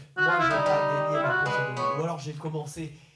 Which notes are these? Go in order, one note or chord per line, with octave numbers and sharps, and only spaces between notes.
F#4
F4
E4
G3 D#4
G3
E4
F4
F#4
G#3 B4
B3 C#5